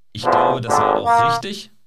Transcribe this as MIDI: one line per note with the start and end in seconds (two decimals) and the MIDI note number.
0.24 0.51 40
0.24 0.51 47
0.24 0.51 50
0.24 0.51 53
0.68 0.97 32
0.68 0.97 50
1.04 1.36 58